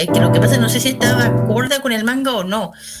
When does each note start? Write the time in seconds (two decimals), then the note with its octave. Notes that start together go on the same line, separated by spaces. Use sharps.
0.08 B1 A2 E3 G3 D4
1.00 B1 A2 E3 G3 D4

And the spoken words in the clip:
Es que lo que pasa, no sé si estaba acorde con el manga o no.